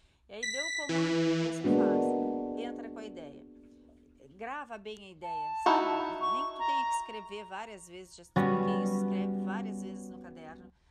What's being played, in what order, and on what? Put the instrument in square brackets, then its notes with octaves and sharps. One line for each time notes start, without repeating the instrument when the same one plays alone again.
[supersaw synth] B6
E3
[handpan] G#3 A#3 B3 D4 F#4
[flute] A5
[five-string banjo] D#4 E4 F#4
[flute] C#6
A#5
[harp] G3 B3 C#4 F#4